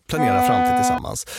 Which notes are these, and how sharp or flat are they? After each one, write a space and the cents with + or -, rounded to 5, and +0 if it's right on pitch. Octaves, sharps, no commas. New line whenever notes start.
B3 +15